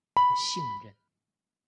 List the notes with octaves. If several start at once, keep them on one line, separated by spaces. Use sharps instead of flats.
B5